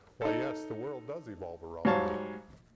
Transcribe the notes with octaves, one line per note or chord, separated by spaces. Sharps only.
D#4 A4
G#2 F#3 G3 C#5 F5 A5